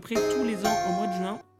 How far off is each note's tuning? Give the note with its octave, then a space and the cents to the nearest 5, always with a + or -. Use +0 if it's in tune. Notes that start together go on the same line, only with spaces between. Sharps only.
C4 +0 D#4 +0 G#4 +0
F4 +0 G5 +0 C#6 -30